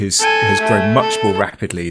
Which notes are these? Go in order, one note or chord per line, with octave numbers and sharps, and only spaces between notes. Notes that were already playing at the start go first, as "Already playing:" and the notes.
A4 G#5
A3
A4